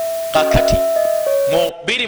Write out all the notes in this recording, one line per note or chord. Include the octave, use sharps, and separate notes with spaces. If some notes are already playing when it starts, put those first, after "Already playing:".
Already playing: E5
C#4 F#4 A4 D#5
E5
E5
E5
D#5
C#5